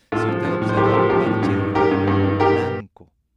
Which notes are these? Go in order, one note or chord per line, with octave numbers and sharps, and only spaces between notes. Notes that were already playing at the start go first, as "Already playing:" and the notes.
A2 F4 A4
F3
F3
A2
C5
A2 G4 A#4
A4 C5
F3 G4 A#4
F3 G4 A#4
A2
G2
D#3
D#3 G4 A#4
G2
G2
D#3
D#3 G4 A#4